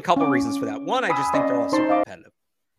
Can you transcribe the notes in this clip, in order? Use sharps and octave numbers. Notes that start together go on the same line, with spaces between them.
C#4 D6
G#5 B5 D#6 E6
C#4 D5 D#5 C6
D#4 C5 D#5 A5 C6
D#5 F5 D6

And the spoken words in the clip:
a couple reasons for that. One, I just think they're all super competitive.